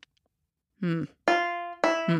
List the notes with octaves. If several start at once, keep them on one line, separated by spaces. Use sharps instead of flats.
F4
E4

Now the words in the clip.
Hm. Hm.